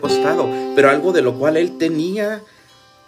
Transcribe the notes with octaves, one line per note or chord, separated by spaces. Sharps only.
C4 G4